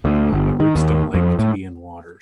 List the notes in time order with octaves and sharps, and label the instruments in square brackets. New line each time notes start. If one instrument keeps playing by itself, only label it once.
[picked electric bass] D2
G1
D#3
D#2
F2
A2